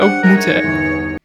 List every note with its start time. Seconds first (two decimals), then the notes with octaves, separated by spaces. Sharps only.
0.01 D4 G4 C5 F#5
0.23 D#4 G#4 A#4 E5 G#5 A#5
0.37 C#5
0.63 G1 E2